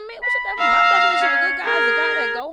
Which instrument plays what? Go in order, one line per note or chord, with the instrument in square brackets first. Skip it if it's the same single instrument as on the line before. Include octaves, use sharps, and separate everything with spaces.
[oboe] B5
[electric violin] F5 A#5 [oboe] E6
[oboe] C#4
[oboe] G#4 [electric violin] A#4